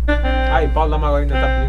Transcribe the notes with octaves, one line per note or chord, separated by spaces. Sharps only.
D4
C4
C4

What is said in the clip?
Aí, Paulo da Magoia ainda tá pedindo.